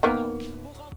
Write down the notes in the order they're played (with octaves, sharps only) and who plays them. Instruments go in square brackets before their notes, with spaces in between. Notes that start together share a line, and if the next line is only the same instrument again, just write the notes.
[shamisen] D#3 A#3 B3